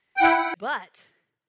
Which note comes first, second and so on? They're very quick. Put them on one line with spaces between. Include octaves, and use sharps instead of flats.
G5 F#5 E4